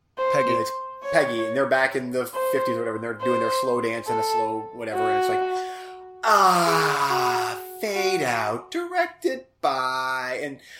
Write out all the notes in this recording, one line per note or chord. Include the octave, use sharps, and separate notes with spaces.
C5
C#5
C5
C5
A4
F#4
G#4
F#4
F#4